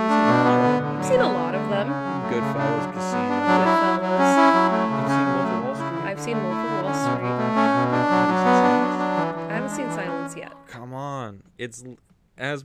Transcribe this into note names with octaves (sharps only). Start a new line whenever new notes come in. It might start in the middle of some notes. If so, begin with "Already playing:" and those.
Already playing: A3
D4
B2
B3
D3
D3
F#3
B3
D3
A3
C#3
C#4
F#3
A3
C#3
D4
F#3
F#3
B3
D4
F#3
E4
F#3
F#3
C#4
E4
F#3
A3
C#3
C#4
F#3
A3
C#3
E4
D3
D3
A3
E4
D3
C#4
B2
B2
A3
C#4
B2
D4
F#3
F#3
B3
D4
F#3
D4
E3
E3
G#3
D4
E3
C#4